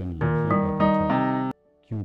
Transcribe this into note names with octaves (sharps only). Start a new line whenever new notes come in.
A#2 D#3
D#3 G3
G3 D#4
C3